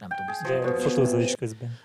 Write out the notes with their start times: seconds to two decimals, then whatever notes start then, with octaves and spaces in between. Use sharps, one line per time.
0.11 G5
0.28 G#4
0.45 F3
0.64 B2
1.04 C3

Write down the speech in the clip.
Nem tudom, biztos. De fotózol is közben.